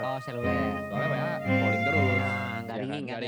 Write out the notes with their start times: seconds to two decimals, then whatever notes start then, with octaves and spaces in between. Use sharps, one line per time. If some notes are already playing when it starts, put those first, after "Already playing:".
Already playing: D#5
0.43 F2 C#3 G#3 C4 D#5
0.93 C#3 G3 A#3 D#5
1.44 G#2 G3 C4 F5
1.94 G2 G3 C4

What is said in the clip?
Oh seluler. Soalnya WA calling terus. Nah, nggak Ya ringing nggak kan ya?